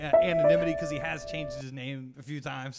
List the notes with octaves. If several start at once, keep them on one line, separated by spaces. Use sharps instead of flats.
E5
D5